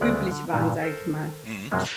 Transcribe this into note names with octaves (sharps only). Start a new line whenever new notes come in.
D2 C#3 G#3 A3 B3 D5
D3
G2 A#2 D#3 E3
A4 A#4 C5
F#2 C3 F3 F#3 G#3 A#3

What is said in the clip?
üblich waren, sage ich mal. Mhm.